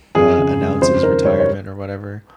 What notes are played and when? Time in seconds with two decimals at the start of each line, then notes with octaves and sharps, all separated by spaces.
0.15 F2 G#4
0.38 C#3
0.60 G#3
0.81 F2 C5
1.03 D#3 A#4
1.25 G3 C#5
1.40 C#5